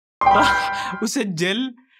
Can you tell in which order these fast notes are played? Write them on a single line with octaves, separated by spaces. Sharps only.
C6 G5 B5 F6 G6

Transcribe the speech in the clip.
راح وسجل